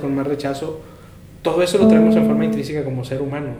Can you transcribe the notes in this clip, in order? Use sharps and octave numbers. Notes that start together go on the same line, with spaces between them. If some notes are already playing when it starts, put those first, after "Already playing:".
A3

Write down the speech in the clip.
con más rechazo. Todo eso lo traemos en forma intrínseca como ser humano.